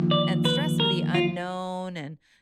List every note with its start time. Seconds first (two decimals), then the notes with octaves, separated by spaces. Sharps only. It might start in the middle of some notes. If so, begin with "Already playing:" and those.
Already playing: D#2 D3 F3
0.11 D5
0.45 B4
0.80 A#4
1.14 F4